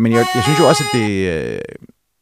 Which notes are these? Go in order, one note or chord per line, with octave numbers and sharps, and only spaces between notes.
F#4
G#4
G#4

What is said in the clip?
men jeg, jeg synes jo også, at det, øh,